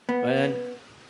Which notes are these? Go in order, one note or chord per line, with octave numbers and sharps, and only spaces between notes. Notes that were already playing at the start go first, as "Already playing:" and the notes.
B3